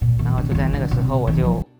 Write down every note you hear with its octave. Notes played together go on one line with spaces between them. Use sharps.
A#2
D#3
D3
F3
D#3
D3
C3
D#3
F3